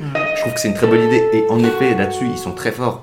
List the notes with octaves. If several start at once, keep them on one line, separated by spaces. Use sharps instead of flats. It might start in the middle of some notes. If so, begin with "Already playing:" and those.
D#5
A4
F#4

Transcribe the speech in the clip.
Mm. Je trouve que c'est une très bonne idée et en effet là-dessus ils sont très forts.